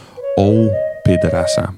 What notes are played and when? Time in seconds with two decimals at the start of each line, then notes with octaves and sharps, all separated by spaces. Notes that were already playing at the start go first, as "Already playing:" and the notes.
0.17 B4
0.22 C#5
0.39 B4
0.55 C#5
0.73 D#5
1.07 D#5
1.23 C#5
1.41 D#5